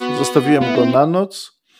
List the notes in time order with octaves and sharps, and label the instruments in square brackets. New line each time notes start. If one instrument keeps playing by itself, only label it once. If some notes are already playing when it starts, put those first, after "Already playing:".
Already playing: [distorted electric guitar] B3 [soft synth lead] F#4
[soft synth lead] F#4
F4
[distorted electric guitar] B3
[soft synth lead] E4
[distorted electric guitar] C4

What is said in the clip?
Zostawiłem go na noc